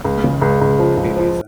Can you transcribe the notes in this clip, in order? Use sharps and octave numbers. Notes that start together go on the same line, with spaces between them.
C#2
C#3
C#2
C#2
F3
C#2
F3